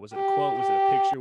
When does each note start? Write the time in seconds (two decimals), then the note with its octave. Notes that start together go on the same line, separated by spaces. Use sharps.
0.13 G4
0.59 G4